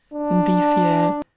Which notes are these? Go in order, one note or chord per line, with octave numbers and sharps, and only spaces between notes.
D4